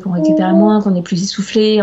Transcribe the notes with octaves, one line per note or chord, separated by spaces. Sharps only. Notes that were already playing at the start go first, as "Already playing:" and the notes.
D#4
E4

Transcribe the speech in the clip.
qu'on récupère moins, qu'on est plus essoufflé.